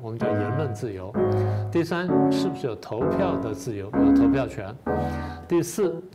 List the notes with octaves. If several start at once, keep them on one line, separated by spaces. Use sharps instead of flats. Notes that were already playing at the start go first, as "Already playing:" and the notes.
G#2 G#3 B3
G#1 G#2 F#3
F#2 D3 F#3 A3 C#4
F#1 F#2 E3
C#2 C#3 G#3 B3
E2 D3 G#3
E3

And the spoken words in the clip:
我们叫言论自由。第三，是不是有投票的自由，有投票权？第四，